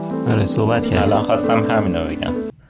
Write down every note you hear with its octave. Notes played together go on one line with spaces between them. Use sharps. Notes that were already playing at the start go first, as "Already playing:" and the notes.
Already playing: E3 G3
A3 C4
B3 D4
A3 C4
B3 D4
A3 C4
B3 D4
D4
A3 C4
B3
A3